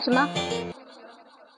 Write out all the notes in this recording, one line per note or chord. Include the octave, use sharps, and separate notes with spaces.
F3
F2 D4 G4
A#4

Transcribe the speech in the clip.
什么？